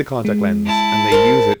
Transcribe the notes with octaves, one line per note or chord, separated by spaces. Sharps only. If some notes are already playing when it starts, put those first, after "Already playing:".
G#3
E4 A5
A#4 C5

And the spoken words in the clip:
the contact lens and they use it,